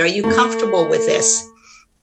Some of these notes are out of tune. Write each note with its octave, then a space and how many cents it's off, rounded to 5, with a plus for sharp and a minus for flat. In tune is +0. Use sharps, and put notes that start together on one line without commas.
A3 +40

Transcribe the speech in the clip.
Are you comfortable with this?